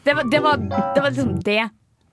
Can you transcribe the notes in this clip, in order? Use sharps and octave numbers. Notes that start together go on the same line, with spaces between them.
A1 C3 C#6 D6
C#4 F4 G4 B4
F#2 A2 G3
C#5 F5 G5 A#5 B5 E6
B2
F#2 A2 C#3 E3 G3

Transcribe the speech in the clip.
Det var, det var, det var liksom det.